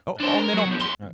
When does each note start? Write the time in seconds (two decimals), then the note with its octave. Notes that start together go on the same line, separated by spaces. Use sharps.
0.20 D4 C5
0.38 A#4
0.53 F#3 F#4
0.67 B2 F3
0.81 E2 C6